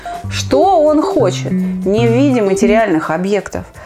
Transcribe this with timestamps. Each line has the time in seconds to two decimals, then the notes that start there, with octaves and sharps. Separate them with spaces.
0.06 F5
0.24 G2
0.54 G4
1.03 G4
1.20 C3
1.51 F#3
1.98 B2
2.34 E6
2.47 G4
2.62 A#3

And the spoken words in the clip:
Что он хочет, не в виде материальных объектов,